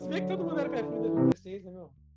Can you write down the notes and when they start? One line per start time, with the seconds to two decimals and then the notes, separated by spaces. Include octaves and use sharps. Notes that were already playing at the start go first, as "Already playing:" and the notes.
Already playing: D3 F#3
0.32 E3
0.60 D3
0.89 E3
1.17 C3